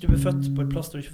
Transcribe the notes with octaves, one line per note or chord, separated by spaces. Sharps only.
C#3